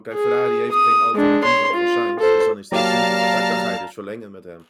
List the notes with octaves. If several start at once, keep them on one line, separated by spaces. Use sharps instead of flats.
G#4
D#6
G#3 D4
C#5 C6
F4
A4 C5
F#3 A#3 G4 D5 F5 A5 A#5 F6